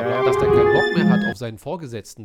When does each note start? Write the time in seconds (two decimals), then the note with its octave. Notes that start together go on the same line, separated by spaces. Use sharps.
0.05 G4 C6 D6
0.27 F#4 G#4
0.51 B3 F4 G#4
0.66 A6
0.96 F3 G#3 F4
1.11 G#6